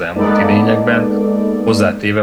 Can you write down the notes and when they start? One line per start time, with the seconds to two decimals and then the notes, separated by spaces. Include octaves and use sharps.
0.16 G#3 A#3 B3 D#4 A4 D5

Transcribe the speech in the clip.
elmúlt idényekben. Hozzátéve,